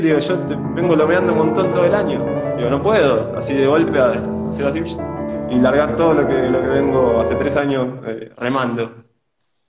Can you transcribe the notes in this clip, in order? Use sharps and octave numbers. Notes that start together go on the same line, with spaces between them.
E3 D5
C#3
F1
F2
E3 C#5
G2 A#4
A1 A#4
A4
E3
F4
C#3 A4
C#5
C#3 A#4
D5
C#2
C#3
D5
D3 C#5
D5
D3 E5
D5
E2
G3
G3
A#2
A#2 C#5
A4
G3
A4
F1 G4
E2
F1
F1
E2
E2
F3
D3 E4
D2 D4
D3
D2
D2
A#2 A#3
D4
A#1
F4
A#1 E4
E4
A#1
F4
E1 A4
A#4
E1 F4
G4
E1 A4
C#5
E1
C#5
G3 C#5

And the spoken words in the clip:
Le digo, yo te vengo lomeando un montón todo el año. Le digo, no puedo, así de golpe, hacer así, y largar todo lo que, lo que vengo hace tres años eh, remando.